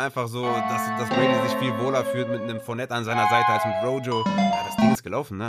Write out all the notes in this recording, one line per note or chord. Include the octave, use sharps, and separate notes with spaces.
A3 F5 F#5 C#6
C4 C#5 A#5
F#5 G#5 C6
E5
B5
G3
F5
A#5
A3 G5